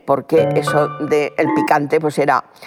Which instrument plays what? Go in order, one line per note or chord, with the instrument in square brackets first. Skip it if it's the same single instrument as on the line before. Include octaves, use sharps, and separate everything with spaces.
[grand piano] D3 [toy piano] C#5
[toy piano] C5 [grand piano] D6
[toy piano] D#4 F4 F#4